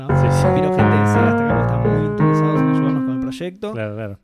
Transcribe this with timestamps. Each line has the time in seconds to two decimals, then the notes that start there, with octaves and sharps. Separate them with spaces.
0.09 F#1
0.44 F#3
0.79 G#2
1.15 A#3
1.50 A#1
1.85 G#3
2.20 D#3
2.55 C4